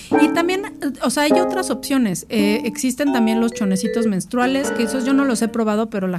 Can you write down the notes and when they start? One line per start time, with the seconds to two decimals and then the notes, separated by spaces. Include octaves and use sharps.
0.12 C#4 D#4 A4 G5 A#5
1.30 C4 G#4 D#5
2.39 D4
3.06 F#4 E5 G5 A#5
3.52 B4
3.85 A4 B4
4.40 F#2 F#3
4.64 G#3 A#3 C#4 D4 A4 A#4 F#6